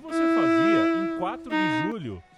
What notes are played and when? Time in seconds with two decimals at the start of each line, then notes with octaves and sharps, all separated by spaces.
0.11 E4
1.51 D#4